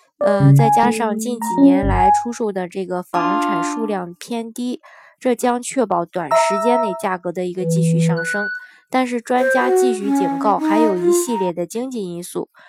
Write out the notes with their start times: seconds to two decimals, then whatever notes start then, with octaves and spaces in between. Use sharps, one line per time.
0.21 D5
0.40 C#3
0.59 G#5
0.83 A3
1.42 A#5
1.58 C#4
1.83 G1
1.96 G#5
3.14 D4 F4 A5 D6
6.31 E5 A#5 E6
7.61 E3
8.17 F#6
9.39 C5
9.60 F#4
10.01 C#4
10.58 D#4
10.97 F4
11.28 A#5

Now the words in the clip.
呃，再加上近几年来出售的这个房产数量偏低，这将确保短时间内价格的一个继续上升。但是专家继续警告，还有一系列的经济因素，